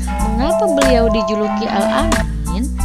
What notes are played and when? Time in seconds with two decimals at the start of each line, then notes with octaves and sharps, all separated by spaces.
0.07 G3 G#5
0.42 E5
0.76 E5
1.09 C6
1.43 G#3 G5
1.66 A3
1.77 E5
1.88 A3